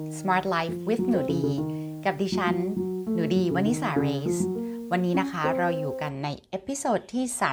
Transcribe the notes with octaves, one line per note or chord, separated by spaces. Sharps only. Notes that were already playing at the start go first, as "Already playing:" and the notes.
Already playing: D#3
F3
F#3
C4
C#3
C#3
D#3
F#3
F#3
F#3
A3
F#3
C#3
D#3
C#3
F3
F#3
A#3
C#4
C4